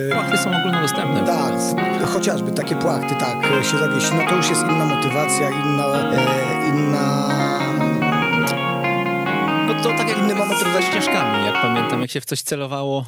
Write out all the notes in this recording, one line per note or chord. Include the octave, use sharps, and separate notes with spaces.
C#3 F3 G#3 C4 F5
F5
F#5
G#4
F3 A#3 C#4
F3 G#3 C4 F#4
F4
C#3 F#3 A#3 C#4
G#4
D#3 G#3 C4 A#4
C5
A#4
D#4
F4
F#4
D#3 F#3 A#3 G#4
F4
G#4
G#4
C#3 G#3 C4 F#4
G#4
D#3 A#3 C#4
A#4
G#4
F#4
C#3 G#3 C4
D#4
F4
C#3 F#3 C4 D#4
D#4
F#4
G#4
A#4
A#4
C#3 F3 A#3 C#4
C#5
F4
F4
D#3 G#3 C#4 F#4
D#4
G#4
F4
F3 G#3 C4 F#4
G#4
A#4
G#4
F#4
F#3 C#4 D#4
F4
G#4
A#4
F#4
D#3 F#3 C#4 G#4